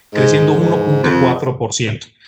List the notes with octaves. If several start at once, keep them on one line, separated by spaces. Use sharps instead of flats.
G#2
G#2
F2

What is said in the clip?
creciendo 1.4%.